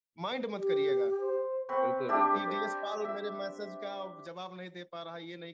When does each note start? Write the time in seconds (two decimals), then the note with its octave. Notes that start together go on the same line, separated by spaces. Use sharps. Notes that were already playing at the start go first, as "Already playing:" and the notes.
0.57 G4
1.20 C5
1.69 C4 B4 C#6
2.09 D4 G4 D5 E5
3.04 E5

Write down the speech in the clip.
माइंड मत करिएगा। बिल्कुल बिल्कुल कि डीएस पाल मेरे मैसेज का जवाब नहीं दे पा रहा ये नहीं